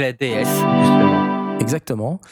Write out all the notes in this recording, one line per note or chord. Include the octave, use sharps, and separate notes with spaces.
D3 G3 B3 E4 G4